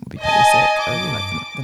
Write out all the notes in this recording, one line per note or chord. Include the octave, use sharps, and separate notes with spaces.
D#5 G#5 A5
D6